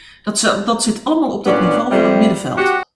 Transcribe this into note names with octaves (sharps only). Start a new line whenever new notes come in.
A#2 B3 C#4 D4 D5
F2 C3 G3
F#4 G4